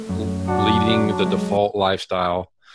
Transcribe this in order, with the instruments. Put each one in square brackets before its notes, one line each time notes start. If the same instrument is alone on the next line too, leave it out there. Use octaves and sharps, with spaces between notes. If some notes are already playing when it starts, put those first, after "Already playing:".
Already playing: [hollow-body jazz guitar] A3
F#2
[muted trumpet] D4 [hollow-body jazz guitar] F#4
[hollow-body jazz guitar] F#3
G#3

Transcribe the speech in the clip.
leading the default lifestyle